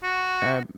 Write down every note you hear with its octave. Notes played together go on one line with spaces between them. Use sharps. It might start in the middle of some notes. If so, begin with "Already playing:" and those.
F#4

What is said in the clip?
äh,,